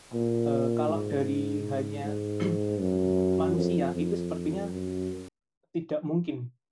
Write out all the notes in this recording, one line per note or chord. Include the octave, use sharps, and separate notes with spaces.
A#2
G#2
G#2
F#2
F2
F2
F#2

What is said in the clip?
eh, kalau dari hanya manusia itu sepertinya tidak mungkin.